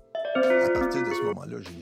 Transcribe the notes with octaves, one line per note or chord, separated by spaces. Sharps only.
E5
D5
C4 C5
F4
F4
C4
F4
G#4